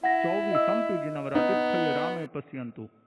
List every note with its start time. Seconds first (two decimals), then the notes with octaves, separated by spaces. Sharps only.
0.04 E4 F#5 A#6
0.52 D#5 E6
1.35 B3 D#4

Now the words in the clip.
चौवीसम्पि जिनवरातिथय रामे पश्यन्तु।